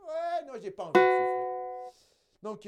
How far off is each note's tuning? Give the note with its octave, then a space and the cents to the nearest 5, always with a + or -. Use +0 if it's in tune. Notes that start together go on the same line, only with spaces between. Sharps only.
F#4 +0 B4 +35